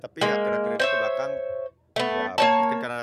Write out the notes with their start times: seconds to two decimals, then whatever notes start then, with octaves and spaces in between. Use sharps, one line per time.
0.21 G#3 A#3
0.80 C5 C#5 E5
1.96 A3 B3
2.38 A#3 C#5 A5